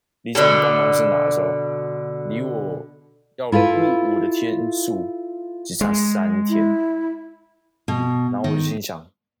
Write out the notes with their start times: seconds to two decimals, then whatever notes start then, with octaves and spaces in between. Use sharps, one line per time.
0.35 B2 D3
3.52 E4 F4 A4 B4
5.81 G#3
6.49 E4
7.88 B2
8.44 D#3